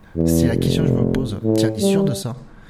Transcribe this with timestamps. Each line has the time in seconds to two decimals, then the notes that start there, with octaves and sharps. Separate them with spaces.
0.16 E2
0.50 F1
1.43 A2
1.81 G3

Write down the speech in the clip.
C'est la question que je me pose. Tu en es sûr de ça?